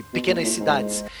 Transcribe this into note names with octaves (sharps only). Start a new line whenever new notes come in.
B2
A#2
A2
G#2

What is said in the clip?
pequenas cidades